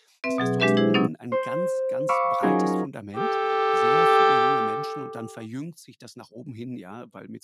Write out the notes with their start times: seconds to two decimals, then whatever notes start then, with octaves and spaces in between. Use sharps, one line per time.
0.24 C4 B4 E5
0.38 B2 F#3 G#4
0.60 G#3 D4 G4 B4 E5
0.77 E4 G#4 C5
0.94 C3 F#3 B3 C#4 D#4
1.32 C5
2.09 F5 B5 C#6 D6 E6
2.43 F#3 C#4 D#4 F4 G#4 A#4
3.16 G4 A4